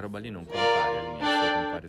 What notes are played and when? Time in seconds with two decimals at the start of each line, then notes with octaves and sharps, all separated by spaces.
0.55 F4 A#4 D5
1.20 D4 A4 D5 G5